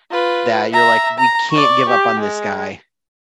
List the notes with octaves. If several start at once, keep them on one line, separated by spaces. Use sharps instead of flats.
F4 B4
E5 A#5
A#5
D5 C#6
G4
G#3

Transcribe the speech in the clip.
that you're like, we can't give up on this guy.